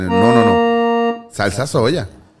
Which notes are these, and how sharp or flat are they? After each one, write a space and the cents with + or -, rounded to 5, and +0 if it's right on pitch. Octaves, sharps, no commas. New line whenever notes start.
A#3 +0 A#5 -5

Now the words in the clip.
No, no, no. Salsa soya.